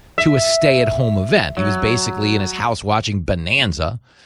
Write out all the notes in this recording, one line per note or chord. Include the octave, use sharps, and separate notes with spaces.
E5
F#3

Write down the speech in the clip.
to a stay at home event. He was basically in his house watching Bonanza,